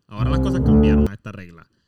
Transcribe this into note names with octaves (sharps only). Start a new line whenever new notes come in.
C2
D2